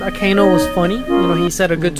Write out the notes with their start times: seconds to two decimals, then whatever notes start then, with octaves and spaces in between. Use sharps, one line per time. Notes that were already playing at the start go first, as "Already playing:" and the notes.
Already playing: D#5
0.34 D#4 C#5
1.05 C#4 F4 A#4 D#5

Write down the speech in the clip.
Kano was funny. You know, he set a good Mm.